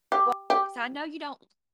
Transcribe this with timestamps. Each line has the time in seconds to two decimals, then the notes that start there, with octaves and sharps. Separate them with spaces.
0.12 G4
0.50 G4